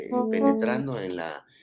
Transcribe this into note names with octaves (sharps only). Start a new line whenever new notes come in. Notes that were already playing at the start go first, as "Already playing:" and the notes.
A3 B3
C#4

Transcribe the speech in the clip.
penetrando en la,